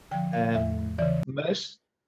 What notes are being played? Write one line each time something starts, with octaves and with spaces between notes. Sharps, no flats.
D3 F3 G5
F5
E2 E5
C#3 E3 D5